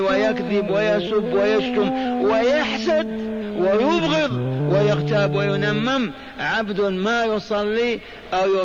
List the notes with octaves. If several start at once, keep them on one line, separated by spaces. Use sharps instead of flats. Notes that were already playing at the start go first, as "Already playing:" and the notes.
C4
B3
G#3
E3
F3
A3
B3
C4
B3
C4
B3
C4
B3
A3
G#3
E3
B2
C3
D3